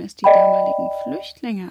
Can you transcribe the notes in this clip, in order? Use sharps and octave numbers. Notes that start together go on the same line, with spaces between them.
D5 D#5 G5 B5